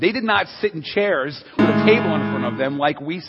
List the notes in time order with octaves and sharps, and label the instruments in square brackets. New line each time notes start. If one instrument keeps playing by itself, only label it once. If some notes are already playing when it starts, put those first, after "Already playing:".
[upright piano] A2 D#3 G#3 A3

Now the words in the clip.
They did not sit in chairs with a table in front of them like we